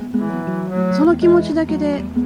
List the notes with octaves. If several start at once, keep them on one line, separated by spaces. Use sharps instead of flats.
E3
F#3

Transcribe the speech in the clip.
その気持ちだけで、